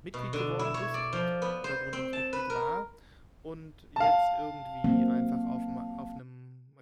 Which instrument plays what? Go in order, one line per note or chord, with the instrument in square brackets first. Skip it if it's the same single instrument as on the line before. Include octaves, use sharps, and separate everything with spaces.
[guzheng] B2
D3
E4
C#5
D5
F3
B3
C5
C4
A5
B4
A#4
[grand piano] F5 A5
[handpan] F#3 A#3 C4